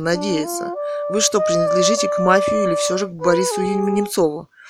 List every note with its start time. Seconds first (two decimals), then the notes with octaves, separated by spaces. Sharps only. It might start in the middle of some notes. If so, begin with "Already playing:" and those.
0.13 D4
0.44 F4
0.75 D5
1.36 D#5
1.67 D5
1.98 D5
3.21 B4
3.51 G#4